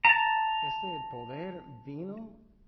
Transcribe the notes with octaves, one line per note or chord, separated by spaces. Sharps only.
A5 A#5